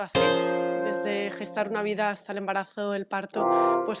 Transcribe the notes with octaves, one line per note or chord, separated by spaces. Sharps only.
F3 C#4 G#4 A#4 C5
C3 E3 F4 G4 A#4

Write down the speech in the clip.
así, desde gestar una vida hasta el embarazo, el parto, pues